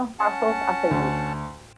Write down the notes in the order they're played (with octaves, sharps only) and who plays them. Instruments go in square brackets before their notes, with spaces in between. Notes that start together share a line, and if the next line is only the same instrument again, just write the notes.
[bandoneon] C#4 F#5 A5
[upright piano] D2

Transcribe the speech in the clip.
los pasos a seguir?